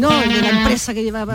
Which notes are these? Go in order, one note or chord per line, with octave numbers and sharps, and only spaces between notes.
A#3
A#3
A#3
A3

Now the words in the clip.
No, el de la empresa que llevaba.